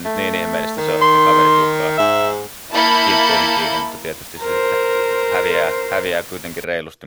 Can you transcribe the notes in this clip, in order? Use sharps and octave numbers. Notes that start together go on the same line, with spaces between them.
A3
D#3
C6
G#2 E5
A#3 E4 A5 B5 G6 C#7
A#4 C5